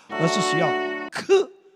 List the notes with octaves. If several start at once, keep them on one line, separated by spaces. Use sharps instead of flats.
F#3 A3 D4 F#4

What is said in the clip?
而是需要克